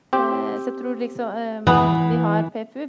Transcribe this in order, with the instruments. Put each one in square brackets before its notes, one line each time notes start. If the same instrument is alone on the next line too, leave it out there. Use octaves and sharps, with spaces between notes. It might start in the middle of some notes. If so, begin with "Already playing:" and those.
[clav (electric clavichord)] C4 G4
[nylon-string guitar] E3 [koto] B3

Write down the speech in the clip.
Så jeg tror liksom eh, Vi har PFU.